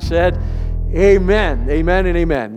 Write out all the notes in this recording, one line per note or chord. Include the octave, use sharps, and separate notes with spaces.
E1 E3